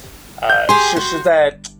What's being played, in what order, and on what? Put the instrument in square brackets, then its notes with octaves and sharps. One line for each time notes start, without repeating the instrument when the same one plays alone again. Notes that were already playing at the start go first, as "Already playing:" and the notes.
[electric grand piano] G6
[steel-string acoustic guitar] G4 G#4 [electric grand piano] C6
[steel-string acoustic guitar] F#4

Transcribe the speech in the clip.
呃，是是在。